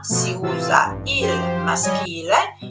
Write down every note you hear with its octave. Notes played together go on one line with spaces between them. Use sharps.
B2 F3 A3
A2 C3 E3 F4 E6 A6
A1 G2
F#2 F3 G4 C5
F#3 G3 C#5 D#5 G#5